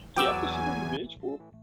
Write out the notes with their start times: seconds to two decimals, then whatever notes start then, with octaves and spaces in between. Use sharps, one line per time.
0.16 E2 F#3 B4 D5 G5 G#5 D6 E6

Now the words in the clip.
Que é possível viver, tipo,